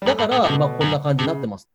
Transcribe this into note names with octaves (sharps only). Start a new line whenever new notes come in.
G3
F#2 A3
G2
A2
G2 B2
F#2
G2 C#3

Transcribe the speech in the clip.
だから今こんな感じになってます。